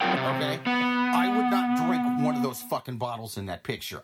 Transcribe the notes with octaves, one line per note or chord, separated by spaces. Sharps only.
F#3 C4 F4 A#4 G5
C3
B3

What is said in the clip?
Okay. I would not drink one of those fucking bottles in that picture.